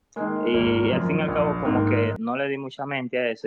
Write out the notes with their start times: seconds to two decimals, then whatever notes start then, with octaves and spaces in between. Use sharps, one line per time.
0.16 D#3 G#3 A#3
0.53 G#1 A#3
0.91 F#2 F3
1.28 A#1
1.65 G#2 D#3 A#3